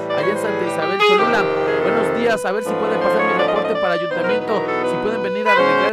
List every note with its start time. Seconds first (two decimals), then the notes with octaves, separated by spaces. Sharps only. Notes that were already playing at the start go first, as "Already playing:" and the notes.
Already playing: A2 E3 G3
0.09 D5
0.16 C5
0.21 C#5
0.34 C5
0.46 G#4
0.64 G4
0.82 G4
1.00 G#4
1.18 F2 C3 D#3 G4
1.37 G4
1.55 G4
1.68 G#4
1.80 A4
2.28 B4
2.64 G#2 F3 A3 C#4
3.01 C5
3.19 C#5
3.38 D5
3.47 D#5
3.56 D5
3.65 D#5
3.74 D5
4.10 E2 B2 F#3 B3 D#4 C5
4.23 A#4
4.28 B4
4.40 B4
4.47 A#4
4.65 A4
4.84 B4
5.46 B4
5.56 B2 G#3 C#4 C5